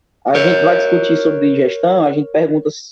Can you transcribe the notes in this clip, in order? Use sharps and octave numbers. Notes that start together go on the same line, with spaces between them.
A#4 C#5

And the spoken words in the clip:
a gente vai discutir sobre gestão, a gente pergunta